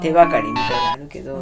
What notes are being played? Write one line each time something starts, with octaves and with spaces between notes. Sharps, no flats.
D4 C#6 D7
A2
B4 G#5 B5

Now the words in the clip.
手分かりみたいなのあるけど、うん。